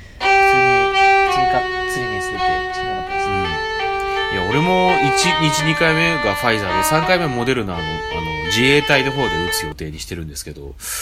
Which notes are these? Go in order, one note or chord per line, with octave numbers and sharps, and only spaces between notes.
G4
G4
F#4
F#4
F#4
G4
A4
G4
A4
A#4
G4
D#4
D4
D#4
F#4
A4
A#4
A4
A4
A4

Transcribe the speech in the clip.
普通に、普通にがっつり熱出てしんどかったですね。うん。いや、俺も1、1、2回目がファイザーで、3回目モデルナの、あの、自衛隊の方で打つ予定にしてるんですけど、